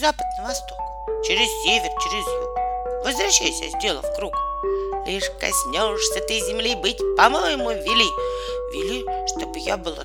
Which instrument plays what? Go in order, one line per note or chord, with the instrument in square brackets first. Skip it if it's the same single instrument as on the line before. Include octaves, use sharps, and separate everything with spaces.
[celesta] F#5
C#5
A5
A4
A5
F#5
C#6
B4
F#5
B4
A5
E4
G5
D5
C#6
G4
G5
C#5
C#6
A4
D5
B4
G5
G4
G5
D5
C#6
B4
B4
G4
F#5
E4
C#5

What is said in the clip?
запад на восток, через север, через юг. Возвращайся, сделав круг. Лишь коснешься ты земли, быть, по-моему, вели. Вели, чтобы я была